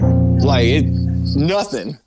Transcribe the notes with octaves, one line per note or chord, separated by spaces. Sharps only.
E2 A#2 F3 C4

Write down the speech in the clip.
Mm. Like it, nothing.